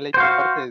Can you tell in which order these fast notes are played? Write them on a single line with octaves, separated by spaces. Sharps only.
C5 F#4 F5